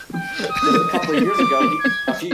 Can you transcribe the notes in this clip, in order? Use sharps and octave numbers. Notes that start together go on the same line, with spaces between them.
G5
D#6
D#5
D6
G#6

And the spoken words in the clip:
just a couple of years ago, he, a few